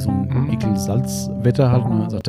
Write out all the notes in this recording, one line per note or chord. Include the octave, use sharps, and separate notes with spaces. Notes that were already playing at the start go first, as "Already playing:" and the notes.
Already playing: F2 C3
C4
A#3
A3
G3
A2 G3
D#3
F3